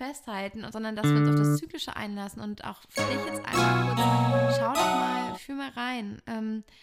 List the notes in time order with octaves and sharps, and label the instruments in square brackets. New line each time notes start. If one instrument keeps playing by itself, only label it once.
[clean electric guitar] D3
[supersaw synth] G#2 C#5 C#7
[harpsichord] B1 B3 [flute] F4 [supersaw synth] G#5 C#6 E6
[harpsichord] B2 F#3 A#3 [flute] A#5
[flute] C#5
[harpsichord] F#3 D#4 E5 [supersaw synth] F#5 D#6 [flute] A5